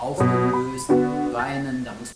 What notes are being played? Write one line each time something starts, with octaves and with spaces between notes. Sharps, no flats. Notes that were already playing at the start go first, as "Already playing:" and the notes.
B2 F#3
B5
D3 B3 F#4
A6